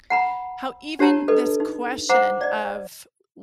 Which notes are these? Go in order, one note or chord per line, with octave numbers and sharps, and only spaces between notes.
F#5 A#5 B5
D4 G4 C#5 A5 A#5
A4 B4 D#5
D#4
C5 F#5 A#5 D6
D5 D#5